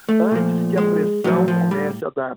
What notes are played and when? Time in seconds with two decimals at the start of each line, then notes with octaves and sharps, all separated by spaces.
0.09 A3
0.31 A#2 F3
0.77 G#3
1.24 A2 F3 F#3
1.48 F3
1.71 G3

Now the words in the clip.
antes que a pressão comece a dar